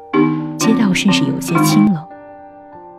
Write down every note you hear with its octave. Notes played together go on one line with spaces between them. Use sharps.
D#3 B3 D4 D#4 G4
D3 F3 C4 D4 F4
D3 F3 C4
F4
D#3 G#3 D4 D#4
D#4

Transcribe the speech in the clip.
街道甚是有些清冷。